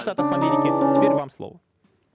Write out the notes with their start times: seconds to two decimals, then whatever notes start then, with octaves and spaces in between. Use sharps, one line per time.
0.18 C#3 D4
0.34 C#3
0.41 D#4
0.49 C#3 D4
0.65 E3
0.81 C#3 C#4
0.96 G#3 D4